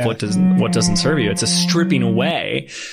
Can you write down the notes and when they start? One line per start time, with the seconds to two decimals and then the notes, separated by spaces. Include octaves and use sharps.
0.24 F#3
0.59 F3
1.31 F3
1.67 F#3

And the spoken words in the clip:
of what doesn't, what doesn't serve you. It's a stripping away,